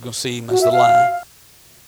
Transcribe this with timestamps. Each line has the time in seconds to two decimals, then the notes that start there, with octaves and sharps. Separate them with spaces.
0.50 F#4
0.61 E5
0.72 F5